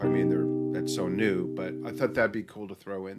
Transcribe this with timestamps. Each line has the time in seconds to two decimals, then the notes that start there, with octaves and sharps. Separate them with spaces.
0.02 C3 B3 D#4 G4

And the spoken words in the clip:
I mean, they're that's so new, but I thought that'd be cool to throw in